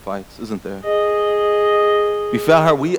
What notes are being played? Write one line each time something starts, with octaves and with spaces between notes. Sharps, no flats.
G#4 D#5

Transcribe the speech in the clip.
fights, isn't there? Before we